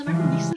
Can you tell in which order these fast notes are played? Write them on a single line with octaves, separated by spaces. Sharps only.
E3 F3 G3 G#3 C#3